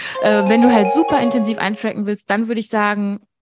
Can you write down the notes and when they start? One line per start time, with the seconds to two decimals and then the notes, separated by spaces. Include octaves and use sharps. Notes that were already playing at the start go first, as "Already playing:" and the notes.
0.15 C5 F5 C6
0.31 A5
0.46 G#5
0.58 G#5
0.62 A#4 C#5 F#5 G5
0.85 G#5
1.08 G#4 C#5 F5 C#6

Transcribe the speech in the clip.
Äh, wenn du halt super intensiv eintracken willst, dann würde ich sagen,